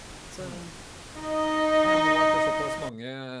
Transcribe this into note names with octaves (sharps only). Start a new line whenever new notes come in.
D#4 D#5